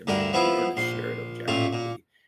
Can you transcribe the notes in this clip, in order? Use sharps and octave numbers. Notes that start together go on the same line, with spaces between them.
D2 G2 D3 A#4
F3 B3 E4 F4
A#1 C6
A1 A#2 A3 F4
A#2